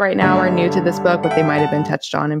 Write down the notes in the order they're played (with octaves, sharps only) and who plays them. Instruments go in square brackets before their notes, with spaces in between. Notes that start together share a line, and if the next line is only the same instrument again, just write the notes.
[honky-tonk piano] G2 D3 A3 D4 A4 [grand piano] C#5 E5
[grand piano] F#5
E5 G5
F#5 A5